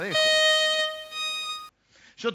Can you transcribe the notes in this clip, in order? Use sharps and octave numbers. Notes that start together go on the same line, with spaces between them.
D#5
D#6